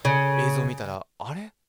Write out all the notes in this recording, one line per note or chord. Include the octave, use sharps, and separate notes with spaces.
C#3